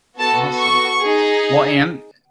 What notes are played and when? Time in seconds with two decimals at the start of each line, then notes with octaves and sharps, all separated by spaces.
0.18 B3 F#4 A4 A5
0.60 C#6
1.02 D#4 G#4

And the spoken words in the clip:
Awesome. Well, Ann,